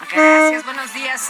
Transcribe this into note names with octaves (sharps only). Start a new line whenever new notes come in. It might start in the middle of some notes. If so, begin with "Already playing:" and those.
D#4